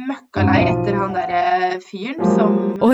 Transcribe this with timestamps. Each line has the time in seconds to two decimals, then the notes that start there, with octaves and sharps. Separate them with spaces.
0.36 G#2 C#3
0.54 B1 F3 F4 D#7
1.08 F#5
1.29 C#7
2.18 F3 F#3 G#3 A#3 G4